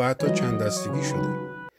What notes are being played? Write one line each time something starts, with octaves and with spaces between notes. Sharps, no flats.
E3 C#5
F#3 D#5
C#5
C#3 B4
D#3
F#3 B4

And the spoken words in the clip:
و حتی چند دستگی شده.